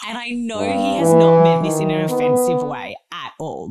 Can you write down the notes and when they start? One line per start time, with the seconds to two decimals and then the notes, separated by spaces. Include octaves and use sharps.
0.55 G2
0.98 E3
1.62 D#3
2.09 B3